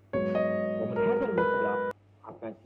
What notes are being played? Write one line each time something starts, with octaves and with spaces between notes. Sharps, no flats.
G#2 F#3 B3 C#5
D#5
A#4
A#4
B4